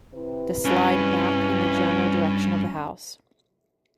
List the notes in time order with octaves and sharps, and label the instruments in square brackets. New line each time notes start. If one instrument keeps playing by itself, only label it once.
[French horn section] C3 E4 B4
[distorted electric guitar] G2 [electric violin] C#4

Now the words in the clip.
the slide back in the general direction of the house.